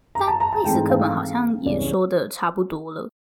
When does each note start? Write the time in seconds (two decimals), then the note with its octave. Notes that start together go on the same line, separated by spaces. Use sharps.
0.15 A#5
0.28 A5
0.40 A#5
0.53 A5
0.65 G#2 E3 A3 C4 G5
0.90 F5
1.66 C#2 C#3 E3 G3 D5
1.78 C#5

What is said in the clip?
但历史课本好像也说的差不多了，